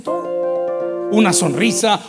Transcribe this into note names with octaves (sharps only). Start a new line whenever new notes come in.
F3 D4 F4 C5
F5
G5
F5
D5
F3 A#3 F4 F5
G3 D4 F4